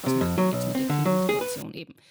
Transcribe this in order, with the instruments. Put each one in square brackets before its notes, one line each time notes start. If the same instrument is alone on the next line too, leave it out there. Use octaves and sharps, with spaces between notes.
[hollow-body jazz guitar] C3
F2
F#3
B1
C4
D3
F#3
G#4
B4